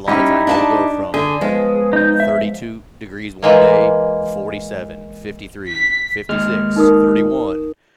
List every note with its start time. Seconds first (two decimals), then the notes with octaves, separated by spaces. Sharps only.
0.08 G3 C#4 D#4 E4 G4
0.47 D4 E5 A5
1.14 D3 G#4
1.41 F3 G#3 B3
1.93 D#4 G6
2.20 E5
3.42 E3 G#3 A#3
5.68 B6
6.29 D#2 G#3 F6
6.76 D#4 A#4 D#6